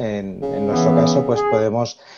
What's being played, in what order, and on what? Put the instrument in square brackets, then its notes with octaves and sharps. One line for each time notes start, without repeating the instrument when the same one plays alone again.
[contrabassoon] C#3
[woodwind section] E3 B3
G#4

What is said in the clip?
En, nuestro caso, pues podemos